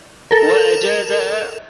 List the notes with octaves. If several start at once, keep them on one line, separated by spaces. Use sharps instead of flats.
A4 A#4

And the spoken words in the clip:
وأجازها